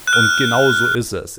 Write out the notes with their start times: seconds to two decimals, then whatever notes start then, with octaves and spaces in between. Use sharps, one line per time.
0.07 F#6
0.13 F6